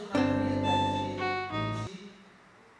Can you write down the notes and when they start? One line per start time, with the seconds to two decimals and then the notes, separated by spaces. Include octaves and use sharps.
0.15 G1 C4 D4
0.64 A5
1.18 F#4
1.52 A1 D#4